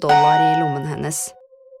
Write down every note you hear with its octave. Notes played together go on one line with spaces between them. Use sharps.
F#5 A#5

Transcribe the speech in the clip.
dollar i lommen hennes.